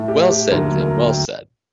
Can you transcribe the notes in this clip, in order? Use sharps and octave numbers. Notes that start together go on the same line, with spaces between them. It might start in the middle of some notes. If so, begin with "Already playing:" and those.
Already playing: A2 A3
G4
G4
D#2 D3 F#3 A3 A#4
A#4
G5